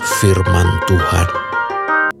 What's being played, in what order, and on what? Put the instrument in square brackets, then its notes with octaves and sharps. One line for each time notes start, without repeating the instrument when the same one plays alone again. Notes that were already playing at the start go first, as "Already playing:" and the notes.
Already playing: [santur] A#4
C5
C5
A#4
C5
D#5
D5
D5
C5
A#4
G4
D#4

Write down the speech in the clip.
firman Tuhan.